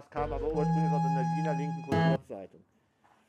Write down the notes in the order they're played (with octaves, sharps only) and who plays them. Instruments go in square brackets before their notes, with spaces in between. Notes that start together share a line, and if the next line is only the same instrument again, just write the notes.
[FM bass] F#1 [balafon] A#4
[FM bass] E3 [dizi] G#5
[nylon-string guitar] E3 [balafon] G#4